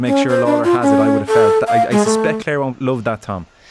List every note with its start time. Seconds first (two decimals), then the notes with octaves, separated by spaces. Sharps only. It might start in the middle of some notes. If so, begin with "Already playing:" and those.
0.07 C#4
0.29 C5
0.46 D4
0.64 F4
0.82 C#4
1.27 A4
1.67 F5
1.91 G#3
2.05 A3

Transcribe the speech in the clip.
make sure Lawlor has it. I would have felt. I, suspect Clare won't love that, Tom.